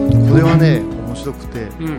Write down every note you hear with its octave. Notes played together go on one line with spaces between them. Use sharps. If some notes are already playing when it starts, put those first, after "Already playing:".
Already playing: G#3 C#4
B2
A#2
C#3 E4
D#3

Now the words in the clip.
これはね面白くて、うん。